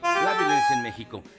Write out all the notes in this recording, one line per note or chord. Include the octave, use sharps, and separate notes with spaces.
F4
G4
A4
G4
G#5